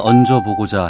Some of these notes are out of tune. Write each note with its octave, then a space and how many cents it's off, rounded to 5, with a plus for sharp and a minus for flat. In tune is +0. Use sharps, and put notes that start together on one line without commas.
G5 -10